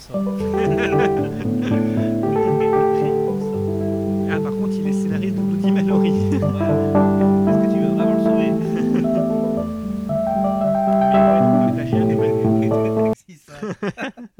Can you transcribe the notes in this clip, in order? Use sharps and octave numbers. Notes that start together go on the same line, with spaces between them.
G3 D5
B4
E2 A4
G4
D3 E4
D3 G4
A2 D4
A2 B3
A2 D4
A2 E4
A3 G4
A4
D3 G4
A4
D3 G4
D3
G3 B4
A4
G2 G4
E4
G3 E4
G4
G3 G4
G4
A2 A4
G3
G3
A2
G3
G3
G3 A4
G2
D3 D5
E4
D3 D4
G3 D4
G3
A3 E4
E3 G4
A3 E4
A3 E4
G4
E3
G4
A3 B3
D4
E3 E5
D5
A3 A4
B4
E2 D5
G3
D3 E5
G5
G3
D5
G3 E5
G5
G3 E5
G5
G3 E5
D5
B2 B3
D4
A2 E4
A2 G4
A3 A4
A2
A3 D5
A3